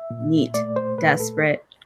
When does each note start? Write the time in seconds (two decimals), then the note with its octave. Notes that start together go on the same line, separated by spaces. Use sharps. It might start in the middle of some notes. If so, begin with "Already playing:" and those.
Already playing: E5
0.10 A#2
0.54 A3 D5
0.76 C5
0.98 A#2 B4
1.20 A4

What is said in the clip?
neat desperate